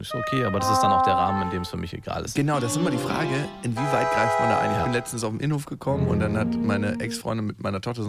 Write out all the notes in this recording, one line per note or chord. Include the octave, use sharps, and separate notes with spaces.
D#5
C4
A4
C#4 D4
E3
C3 F4 F5
G3 F4 C5 E5 G#5
G#4 B4 E5 G5
F2 C3 F3 G#3 A3
A#3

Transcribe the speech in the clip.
Ich so, okay, aber das ist dann auch der Rahmen, in dem es für mich egal ist. Genau, das ist immer die Frage, inwieweit greift man da ein? Ich Ja. bin letztens auf den Innenhof gekommen und dann hat meine Ex-Freundin mit meiner Tochter so